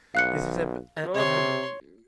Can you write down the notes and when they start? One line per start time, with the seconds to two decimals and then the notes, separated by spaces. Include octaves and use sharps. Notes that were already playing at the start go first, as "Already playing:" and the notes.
0.15 B1 F5 F#6 C#7
1.14 C3 C#5 C6